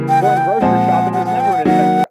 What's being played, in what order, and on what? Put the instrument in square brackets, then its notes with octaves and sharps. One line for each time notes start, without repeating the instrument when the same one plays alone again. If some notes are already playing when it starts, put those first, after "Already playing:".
Already playing: [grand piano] C#3 E3 G3 A#3
[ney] G5
F#5
G5
[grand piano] A#2 F3 G#3 C4 [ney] F#5
[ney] F#5
F#5
G5
F#5
[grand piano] D#3 F#3 A#3 [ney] F#5